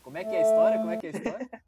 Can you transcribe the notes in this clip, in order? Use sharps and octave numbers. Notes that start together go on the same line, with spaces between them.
A3